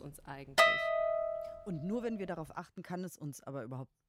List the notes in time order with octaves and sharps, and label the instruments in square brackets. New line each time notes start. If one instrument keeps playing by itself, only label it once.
[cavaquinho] D#5 E5 D#6